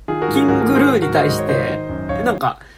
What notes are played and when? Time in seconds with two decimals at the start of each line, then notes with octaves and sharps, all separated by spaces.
0.08 D#3 F4 G#4
0.22 F#4 A#4
0.28 G#2
0.35 F4 G#4
0.48 G#2 F#4 A#4
0.62 F#4 A#4
0.68 D#3
0.75 G#4 C5
0.88 D#3
1.02 F#4 A#4
1.09 G#2
1.15 C5 D#5
1.29 G#2 D#5
1.39 C#5
1.49 D#3 C5 D#5
1.68 D#3
1.89 F#2
2.09 F#2 C#5 F5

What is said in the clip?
キングルーに対して、なんか、